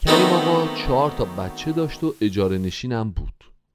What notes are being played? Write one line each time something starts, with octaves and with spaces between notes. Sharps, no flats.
D#3 F#3 A3 B3 C4 D#4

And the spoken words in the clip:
کریم آقا چهار تا بچه داشت و اجاره نشینم بود.